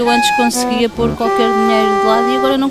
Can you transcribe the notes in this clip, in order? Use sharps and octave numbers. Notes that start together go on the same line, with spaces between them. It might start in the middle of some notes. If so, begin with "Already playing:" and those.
G#5
B3
D2
G4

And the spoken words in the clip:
eu antes conseguia pôr qualquer dinheiro de lado e agora não